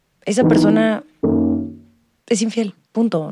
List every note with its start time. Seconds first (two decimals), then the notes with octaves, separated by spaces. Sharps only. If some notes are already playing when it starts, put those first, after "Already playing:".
0.41 E3 B3 D#4
1.23 F#2 D#3 A#3 C#4